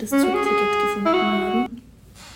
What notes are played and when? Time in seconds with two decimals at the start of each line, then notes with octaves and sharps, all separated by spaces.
0.12 C#4
0.24 F#4
0.34 G#4
0.45 G#4
1.05 E4
1.13 F#4